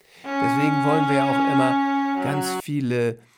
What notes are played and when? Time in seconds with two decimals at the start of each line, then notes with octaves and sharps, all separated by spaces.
0.25 C#4
2.18 F#3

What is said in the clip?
Deswegen wollen wir ja auch immer ganz viele